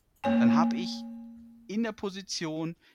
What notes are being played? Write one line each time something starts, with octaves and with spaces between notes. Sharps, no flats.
A#3 C#5 G#5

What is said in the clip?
dann habe ich in der Position,